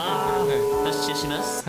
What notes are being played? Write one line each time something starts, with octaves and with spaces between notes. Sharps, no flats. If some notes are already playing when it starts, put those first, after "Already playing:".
C#3 G#3 B3 A4
D3 F#3 B3 A4
D3 G#3 B3 G#4